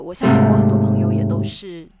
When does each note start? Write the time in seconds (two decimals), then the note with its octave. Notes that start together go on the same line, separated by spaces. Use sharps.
0.23 D#2 G#2 C3 G3 A3